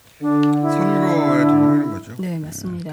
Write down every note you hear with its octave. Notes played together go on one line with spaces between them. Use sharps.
D3 D4
E4